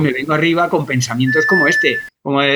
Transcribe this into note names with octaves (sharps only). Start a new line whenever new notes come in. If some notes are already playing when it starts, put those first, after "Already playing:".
A6